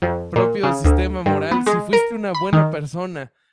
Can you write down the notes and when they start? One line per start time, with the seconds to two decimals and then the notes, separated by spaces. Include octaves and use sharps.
0.02 F2
0.36 A#2
0.63 C#3
0.85 D2
1.26 G2
1.51 B3
1.66 G#3
1.93 A#4
2.35 B5
2.53 D#3